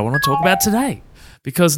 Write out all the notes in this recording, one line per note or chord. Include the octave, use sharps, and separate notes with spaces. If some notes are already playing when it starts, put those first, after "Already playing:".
G#6
C#6
G#5
F5
G5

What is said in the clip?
want to talk about today because